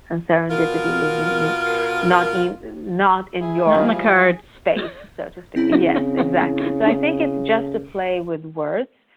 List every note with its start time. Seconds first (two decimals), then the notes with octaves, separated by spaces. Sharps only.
0.50 B2 F4 A#4
3.41 E4 G#4
3.74 F3 G3
5.56 C#3 C4 E4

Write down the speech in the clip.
And serendipity is not in not in your not in the cards space, so to speak. yes, exactly. So I think it's just a play with words.